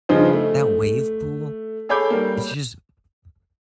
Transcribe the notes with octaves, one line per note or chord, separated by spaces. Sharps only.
G2 C#3 F3 D#4 C5
A3
G#4 A4 C#5 B5 D6 G6
G3 A#3